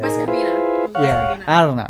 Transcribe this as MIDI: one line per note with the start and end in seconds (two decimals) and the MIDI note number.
0.03 0.25 63
0.03 0.25 68
0.03 0.25 70
0.28 0.86 64
0.28 0.86 65
0.28 0.86 68
0.28 0.86 71
0.28 0.86 72
0.95 1.33 73
0.95 1.33 77
0.95 1.33 78